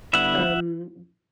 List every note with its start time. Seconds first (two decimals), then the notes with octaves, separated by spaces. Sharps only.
0.13 D3 G3 B3 E4 E5 F#5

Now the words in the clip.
ähm,